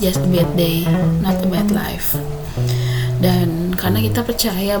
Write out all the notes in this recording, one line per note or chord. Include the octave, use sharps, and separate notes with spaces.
C#3
E3
D3
E3
F#3
E3
F#3
G#3
D3
B2
G#2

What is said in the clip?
just a bad day, not a bad life Dan karena kita percaya